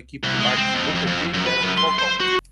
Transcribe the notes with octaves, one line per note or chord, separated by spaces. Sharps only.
C2
G#3
C4
F2
F2
F2
F#2
B4
F#2
C6
C5
F#4